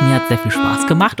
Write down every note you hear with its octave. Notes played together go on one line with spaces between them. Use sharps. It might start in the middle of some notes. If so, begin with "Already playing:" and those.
Already playing: E4
C#4